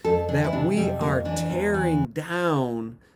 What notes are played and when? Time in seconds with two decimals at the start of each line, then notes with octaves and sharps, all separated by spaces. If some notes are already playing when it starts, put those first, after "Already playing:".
0.05 F2 A4
0.28 E3 D4
0.44 E4
0.53 C3 D4
0.77 F2 G3
1.01 F2 A#3
1.25 E3 D4
1.50 E2
1.74 E3